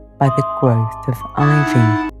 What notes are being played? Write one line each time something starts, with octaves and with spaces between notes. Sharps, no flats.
E5 C6 D#6
A5 D6
C#6
E4 F#5 A5 D#6 G#6
D#4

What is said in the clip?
by the growth of ivy